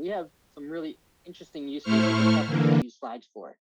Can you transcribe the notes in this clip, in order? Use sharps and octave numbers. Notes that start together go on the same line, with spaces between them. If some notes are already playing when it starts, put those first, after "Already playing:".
A2 A3 E4 C5 C#6 F6
D3 E3 A#3